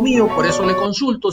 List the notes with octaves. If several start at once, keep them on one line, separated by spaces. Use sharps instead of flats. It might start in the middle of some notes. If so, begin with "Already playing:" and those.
B2 A4
C#5
B3
D5
B2
C#5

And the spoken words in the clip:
mío, por eso le consulto.